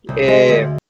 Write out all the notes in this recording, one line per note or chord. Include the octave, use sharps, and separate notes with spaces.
C2
G#3
D2